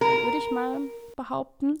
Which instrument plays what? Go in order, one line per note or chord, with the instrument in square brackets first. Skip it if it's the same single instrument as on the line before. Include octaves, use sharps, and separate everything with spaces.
[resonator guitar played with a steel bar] A#4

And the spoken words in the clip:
würde ich mal behaupten.